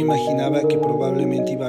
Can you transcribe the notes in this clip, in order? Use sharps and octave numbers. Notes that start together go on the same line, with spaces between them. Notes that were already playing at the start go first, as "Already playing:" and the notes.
Already playing: B2 A#4
G#5
D#5
D3 D#4
A#4
G#5
F#3 G#4
D#4
D#5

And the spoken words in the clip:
imaginaba que probablemente iba a